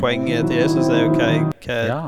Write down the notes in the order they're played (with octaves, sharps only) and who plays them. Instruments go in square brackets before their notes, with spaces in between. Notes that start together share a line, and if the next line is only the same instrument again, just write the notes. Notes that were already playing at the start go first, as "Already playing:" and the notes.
Already playing: [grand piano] A2
[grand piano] C4 [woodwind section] E4
[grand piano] D#3
F#3
D#3
C4
D#3
F#3
[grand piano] D#3 [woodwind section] D#4
[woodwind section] E4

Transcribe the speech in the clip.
Poenget til Jesus er jo hva, hva Ja.